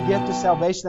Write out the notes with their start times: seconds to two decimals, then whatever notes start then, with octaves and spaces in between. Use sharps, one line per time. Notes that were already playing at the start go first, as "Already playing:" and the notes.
Already playing: B1 B2 G5 A5
0.13 A5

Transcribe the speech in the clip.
gift of salvation